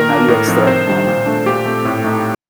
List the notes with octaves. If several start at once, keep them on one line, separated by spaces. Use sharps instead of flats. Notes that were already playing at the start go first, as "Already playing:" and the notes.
Already playing: D#3 A#4
A#3 D4
A2
F3 C4 D#4
C3 C5
D#3 G3 D4
A#2
A3 D4
A#2 G4
A3 C4
A2
A3 D#4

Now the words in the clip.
una vida extraordinaria.